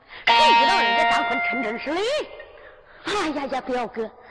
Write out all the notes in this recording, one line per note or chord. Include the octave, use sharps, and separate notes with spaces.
F5 A#5